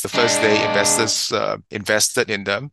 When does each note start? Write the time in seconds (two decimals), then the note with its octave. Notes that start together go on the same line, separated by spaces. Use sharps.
0.15 G#3 D4